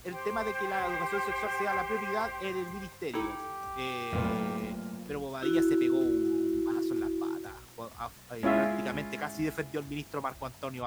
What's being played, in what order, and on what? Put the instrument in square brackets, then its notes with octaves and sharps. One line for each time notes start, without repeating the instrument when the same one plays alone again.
[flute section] G4 C5 G5 C6
[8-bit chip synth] D#4 E4 A4 [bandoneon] G4
[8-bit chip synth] F2 A#2 [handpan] F#3 B4 [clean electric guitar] A3 A#3 F4
[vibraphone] E4 F#4
[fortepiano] G#3 C#4 E4 F4 E5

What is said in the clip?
el tema de que la educación sexual sea la prioridad en el ministerio. Eh, pero Bobadilla se pegó un balazo en las patas. Eh, prácticamente casi defendió al ministro Marco Antonio